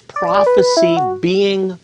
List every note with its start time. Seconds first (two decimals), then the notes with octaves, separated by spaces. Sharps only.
0.16 D5
0.46 B4
0.77 E4
0.97 F#4